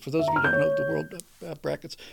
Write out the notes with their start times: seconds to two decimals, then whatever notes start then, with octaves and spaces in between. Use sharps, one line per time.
0.19 E5
0.28 A#5
0.36 F6
0.44 G6
0.53 C#5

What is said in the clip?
For those of you who don't know the world uh, brackets,